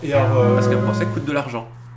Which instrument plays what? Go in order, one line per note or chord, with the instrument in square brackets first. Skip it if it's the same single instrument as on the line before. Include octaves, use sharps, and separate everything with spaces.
[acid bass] A2
[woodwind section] F#3 G#3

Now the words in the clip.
Et alors, euh, Parce qu'un procès coûte de l'argent.